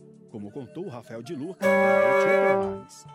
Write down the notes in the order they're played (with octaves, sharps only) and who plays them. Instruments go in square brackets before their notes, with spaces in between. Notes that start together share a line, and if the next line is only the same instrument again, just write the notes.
[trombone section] G3 [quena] C#5